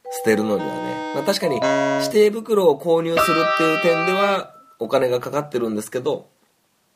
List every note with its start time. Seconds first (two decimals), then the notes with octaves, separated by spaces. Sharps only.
0.05 B4 G5
0.59 D#4
1.40 E5 F5 B5
1.62 C#3 D#5
3.17 G4 D#5 D6 E6